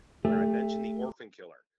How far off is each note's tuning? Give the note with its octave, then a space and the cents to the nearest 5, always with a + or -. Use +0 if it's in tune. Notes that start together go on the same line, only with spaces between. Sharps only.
A3 +0 G4 +40